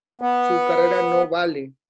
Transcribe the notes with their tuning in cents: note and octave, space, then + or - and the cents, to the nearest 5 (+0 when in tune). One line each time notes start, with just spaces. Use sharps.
B3 -10